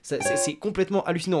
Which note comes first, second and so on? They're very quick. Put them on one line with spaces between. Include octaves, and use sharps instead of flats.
G5 C#5 F4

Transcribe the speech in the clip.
C'est complètement hallucinant.